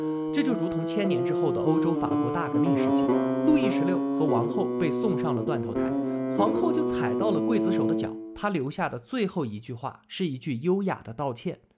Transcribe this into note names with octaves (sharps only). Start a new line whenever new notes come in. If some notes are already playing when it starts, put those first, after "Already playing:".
Already playing: D#3
E3
E3
F3
D#3
D3
D3
D3
C#3
C3
C#3
B2
C3
C3
C#3
B2
A#2
B2
A2
A#2
C3
C#3
C3
G#2
A2
A#2
B2
A2